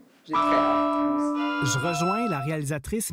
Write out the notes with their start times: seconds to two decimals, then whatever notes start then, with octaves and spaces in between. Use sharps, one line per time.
0.33 D4 E5 B5 D6 E6
1.36 B4 F5
1.84 F5 E6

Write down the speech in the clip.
J'ai très hâte. Moi aussi. Je rejoins la réalisatrice